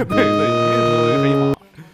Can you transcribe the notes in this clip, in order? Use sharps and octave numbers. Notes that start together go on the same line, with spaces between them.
G#2 D#5
A#2
C#3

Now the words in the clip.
对对，一定成为黑马。